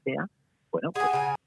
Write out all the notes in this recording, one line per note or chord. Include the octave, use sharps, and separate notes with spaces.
G#4 F#5 G#5
C#3 G#5